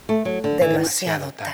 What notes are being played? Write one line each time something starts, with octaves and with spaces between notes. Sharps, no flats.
A3
F#3
D3
E3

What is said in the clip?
demasiado demasiado tarde.